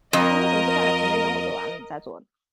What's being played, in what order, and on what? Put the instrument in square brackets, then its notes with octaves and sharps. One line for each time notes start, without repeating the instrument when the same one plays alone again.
[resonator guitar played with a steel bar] F2 [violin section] A#4 D#5